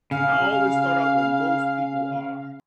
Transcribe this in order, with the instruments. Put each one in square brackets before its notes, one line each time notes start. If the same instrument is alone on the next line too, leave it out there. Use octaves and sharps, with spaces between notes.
[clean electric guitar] C#3 [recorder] F5